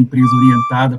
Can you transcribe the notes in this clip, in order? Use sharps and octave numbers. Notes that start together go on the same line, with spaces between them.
D6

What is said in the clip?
empresa orientada